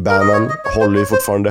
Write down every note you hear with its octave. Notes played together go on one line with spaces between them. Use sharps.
A#4
D#5
C#5
D#5
C#5
C5
C#5
C5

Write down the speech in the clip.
Bannon håller ju fortfarande